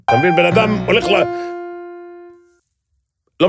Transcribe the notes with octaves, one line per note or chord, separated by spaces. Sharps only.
G5
B1
F4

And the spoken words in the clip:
אתה מבין? בן אדם הולך ל... לא